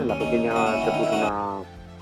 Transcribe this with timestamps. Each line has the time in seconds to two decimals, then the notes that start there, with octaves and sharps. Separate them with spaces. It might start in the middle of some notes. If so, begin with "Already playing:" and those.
Already playing: D#2
0.09 C#4
0.20 C#4 D#4
0.51 C#4
0.56 F#4
0.66 C#4 E4
0.82 D#3 C#4
0.94 D#4
1.03 E4
1.12 C#4 D#4 F#4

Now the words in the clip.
En la pequeña se puso una,